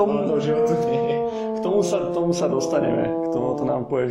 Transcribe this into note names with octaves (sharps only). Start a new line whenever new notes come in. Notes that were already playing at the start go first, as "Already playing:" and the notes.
Already playing: A3
A#3
A3
F3
E3
D3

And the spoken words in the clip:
tomu, toho životu nie je. K tomu sa, tomu sa dostaneme, k tomu to nám povieš